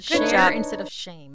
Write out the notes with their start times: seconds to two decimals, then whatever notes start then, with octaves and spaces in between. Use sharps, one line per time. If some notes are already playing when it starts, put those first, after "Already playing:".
0.14 D4 D#4 B4 C#5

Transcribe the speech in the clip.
Good share job. instead of shame.